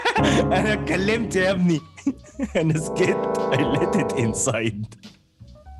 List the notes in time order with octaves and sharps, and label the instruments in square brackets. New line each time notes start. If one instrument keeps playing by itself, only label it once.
[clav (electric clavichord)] D2 G#2 C#3 C5 F5
[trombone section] E2 C#3 G3 A3 A#4 B4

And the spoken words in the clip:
أنا اتكلمت يا ابني. أنا سكت. I let it inside.